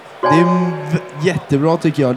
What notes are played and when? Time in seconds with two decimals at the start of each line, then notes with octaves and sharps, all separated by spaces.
0.23 F#4 C#5 D5 G#5 A5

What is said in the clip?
det är jättebra tycker jag.